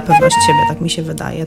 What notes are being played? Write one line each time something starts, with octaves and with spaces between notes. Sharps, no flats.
G#5
C5
A#5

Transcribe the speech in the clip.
pewność siebie, tak mi się wydaje.